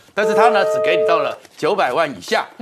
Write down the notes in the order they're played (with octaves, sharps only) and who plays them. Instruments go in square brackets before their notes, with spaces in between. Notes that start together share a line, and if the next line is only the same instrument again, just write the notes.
[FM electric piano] A4 [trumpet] D#5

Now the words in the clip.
但是它呢，只给你到了九百万以下，